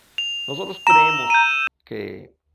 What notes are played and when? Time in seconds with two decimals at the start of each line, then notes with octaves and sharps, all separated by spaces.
0.18 F7
0.87 A#5 E6 E7
1.30 G6 D#7